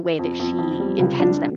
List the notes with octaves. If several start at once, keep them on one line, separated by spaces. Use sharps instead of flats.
F2
F2
F2
G3
C#2
D4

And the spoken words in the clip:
way that she intends them